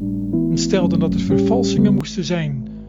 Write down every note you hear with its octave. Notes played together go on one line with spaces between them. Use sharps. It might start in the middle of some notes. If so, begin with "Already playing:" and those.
Already playing: A2 G3 D4
E3 B3 E4
G2 F#3 A3 C#4
A2 G3 C#4 G4
C#2 C#3 G3 B3